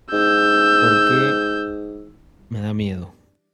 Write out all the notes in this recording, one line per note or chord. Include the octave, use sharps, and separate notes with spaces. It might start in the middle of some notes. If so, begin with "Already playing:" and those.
G#2 E6 G6